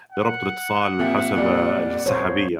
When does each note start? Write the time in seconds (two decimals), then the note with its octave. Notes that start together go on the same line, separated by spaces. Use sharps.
0.12 F#5
0.99 A#2 F3 C4 G4 E5
1.36 F2 A#2 G3 D5
2.06 D#1 C5 C#5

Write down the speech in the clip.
لربط الاتصال والحوسبه السحابية.